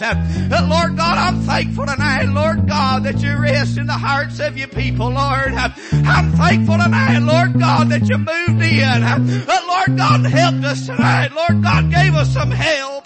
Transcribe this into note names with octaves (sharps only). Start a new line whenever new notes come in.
E2
F#1 F#2
F2
F#1 F#2
G#1 G#2
A1 A2
G#1 G#2
G1 G2
G#1 G#2
F#2
G1 G2
G#1 G#2
A1 A2
A#1 A#2
B1 B2
C2 C3
D2 D3
D#2 D#3
E2 E3
A2 A3
G#2 G#3
A2 A3
A#2 A#3
B2 B3
B2 B3
A#2 A#3
G#2 G#3
A2 A3
A2 A3
A#2 A#3
B2 B3
C3 C4
B2 B3
C3 C4
A#3
B2 B3
G#2 G#3
D#2 D#3
D2 D3
C2 C3
B1 B2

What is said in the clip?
Lord God, I'm thankful tonight, Lord God, that you rest in the hearts of your people, Lord. I'm thankful tonight, Lord God, that you moved in. Lord God helped us tonight. Lord God gave us some help.